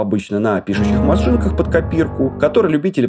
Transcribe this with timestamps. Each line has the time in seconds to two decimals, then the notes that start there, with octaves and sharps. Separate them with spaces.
0.71 D#2 G#2 B2 G#3
1.63 G1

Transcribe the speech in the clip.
обычно на пишущих машинках под копирку, которые любители